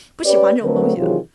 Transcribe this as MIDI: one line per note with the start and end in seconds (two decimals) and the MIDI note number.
0.25 0.51 61
0.25 0.51 67
0.25 0.51 71
0.25 0.51 73
0.25 0.51 74
0.62 0.93 50
0.62 0.93 54
0.62 0.93 57
0.62 0.93 60
0.62 0.93 70
0.62 0.93 71
0.97 1.17 48
0.97 1.17 51
0.97 1.17 52
0.97 1.17 54
0.97 1.17 65
0.97 1.17 68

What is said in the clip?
不喜欢这种东西了。